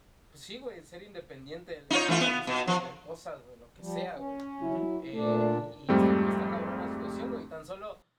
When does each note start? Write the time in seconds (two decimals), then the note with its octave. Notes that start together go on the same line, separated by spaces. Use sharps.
1.90 D#4 F4 C#5
2.08 E3 A3 F4
2.21 B3
2.47 B2
2.67 F3
3.80 F3 G3
4.17 C#4
4.62 F#3 E4
5.14 A#2 A3 D4
5.89 F2 G#2 G3 A3 C4